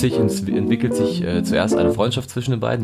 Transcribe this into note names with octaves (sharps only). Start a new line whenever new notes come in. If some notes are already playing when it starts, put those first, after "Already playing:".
Already playing: B3
E4 G4 A#4 C#5
G3
A#3 D#4 F#4
A#3
D#4 G4 B4
F3
G#3 C4
A3
C#4 F4 A4 D5
A2